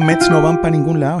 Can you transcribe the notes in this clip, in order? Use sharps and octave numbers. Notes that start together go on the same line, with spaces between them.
G5
E4
F4
G4